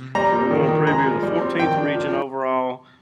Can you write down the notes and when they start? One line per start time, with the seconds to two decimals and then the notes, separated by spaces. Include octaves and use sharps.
0.15 G3 A#5
0.32 A#2
0.51 D#3
0.69 D#3
0.87 G#3 A#5
1.05 F3
1.23 G3
1.41 C4
1.60 D#3 G5
1.77 D4
1.95 F3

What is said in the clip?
Mhm. We're going to preview the 14th region overall,